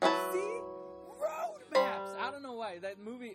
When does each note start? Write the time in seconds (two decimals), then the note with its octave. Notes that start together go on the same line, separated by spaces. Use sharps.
0.02 F#3 G#3 E4 B4 A5
1.75 G3 C5 B5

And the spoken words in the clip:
see. Road maps. I don't know why that movie.